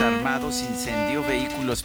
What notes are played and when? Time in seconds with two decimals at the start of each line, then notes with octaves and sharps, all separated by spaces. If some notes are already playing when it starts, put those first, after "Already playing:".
Already playing: A#3
0.25 B3
0.89 D4
1.21 D4